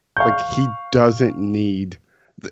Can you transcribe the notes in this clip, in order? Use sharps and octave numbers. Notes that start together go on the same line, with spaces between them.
F5 C#6 G6